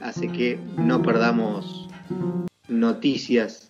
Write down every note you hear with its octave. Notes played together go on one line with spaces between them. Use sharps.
F3
E3
F#3
F#3
F3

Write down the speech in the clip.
hace que no perdamos noticias